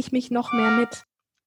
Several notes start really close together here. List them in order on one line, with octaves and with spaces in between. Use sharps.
D6 F#5 F6 F5 A#5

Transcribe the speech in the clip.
ich mich noch mehr mit.